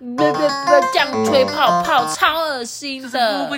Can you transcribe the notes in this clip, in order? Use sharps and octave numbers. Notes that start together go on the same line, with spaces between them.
D3
D#3
C#4
F4
C5
D4
A2
G2
D4
F3
D5
D#3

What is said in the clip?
别别别这样吹泡泡，超恶心污的 不。